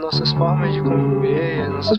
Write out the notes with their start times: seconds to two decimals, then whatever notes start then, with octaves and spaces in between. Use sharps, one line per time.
0.12 D2
0.36 D2
0.61 G3
0.85 C#3
1.09 G4
1.33 G3
1.58 G2